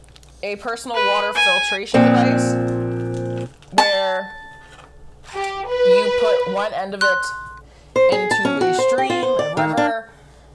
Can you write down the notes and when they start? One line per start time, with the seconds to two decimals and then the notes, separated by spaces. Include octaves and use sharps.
0.94 B4
1.35 G#5
1.94 A#2 F3 C4 D4
3.78 A5
5.35 G4
5.69 B4
7.01 C6 F#6
7.96 C5
8.12 G#4
8.31 A5
8.45 C#4
8.61 F#4
8.78 C5
8.98 G4
9.10 F4
9.23 C5
9.39 D5
9.57 D#3
9.77 D4